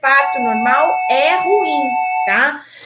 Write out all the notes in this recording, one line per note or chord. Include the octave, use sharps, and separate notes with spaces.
F#5 A5